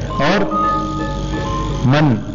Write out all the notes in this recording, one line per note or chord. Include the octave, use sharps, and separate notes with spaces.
C6
C#6
D#4 A#4 C#5 C#6
C#6
D#6
D#4 A#4 C#5 D#6
D#4 A#4 C#5
D#4 A#4 C#5 C#6
C6
C#6
F#4 A4 C#5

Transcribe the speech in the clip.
और मन